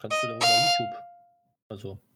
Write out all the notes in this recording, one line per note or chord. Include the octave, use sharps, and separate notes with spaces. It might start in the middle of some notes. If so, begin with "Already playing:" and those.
D#5
F5